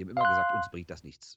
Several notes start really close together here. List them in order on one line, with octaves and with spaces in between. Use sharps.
F5 C6 F#6